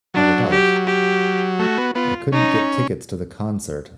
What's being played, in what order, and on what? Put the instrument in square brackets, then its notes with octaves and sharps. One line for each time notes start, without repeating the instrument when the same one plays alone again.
[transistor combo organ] F#3 [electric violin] D4
[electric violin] G4
G4
[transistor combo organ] A3 [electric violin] F#4
[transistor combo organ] B3
[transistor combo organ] B3 [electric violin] F4
[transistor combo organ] C#4 [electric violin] D#4